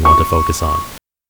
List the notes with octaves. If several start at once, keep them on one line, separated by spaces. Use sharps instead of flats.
C#6